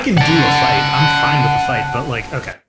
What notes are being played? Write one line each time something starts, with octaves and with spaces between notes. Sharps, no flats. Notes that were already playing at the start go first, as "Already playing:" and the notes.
F#5 A5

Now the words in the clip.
can do a fight. I'm fine with a fight, but like, okay.